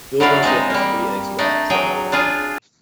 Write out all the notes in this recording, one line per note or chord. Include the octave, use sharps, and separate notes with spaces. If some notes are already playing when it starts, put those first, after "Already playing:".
D3 F#3 E4 D5 F5
G#3 C4 D#4
G3 A#3
A3 D4 D#4
F#3 G#4 G5
D4 F4 G#4